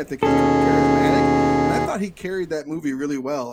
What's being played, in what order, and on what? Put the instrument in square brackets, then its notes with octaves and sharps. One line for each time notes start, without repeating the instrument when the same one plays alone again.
[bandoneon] D#2 B2 G#4 [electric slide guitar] C#4 A4